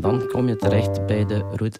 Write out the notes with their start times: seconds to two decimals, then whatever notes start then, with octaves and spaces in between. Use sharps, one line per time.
0.05 G4
0.62 G2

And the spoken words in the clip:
dan kom je terecht bij de, route,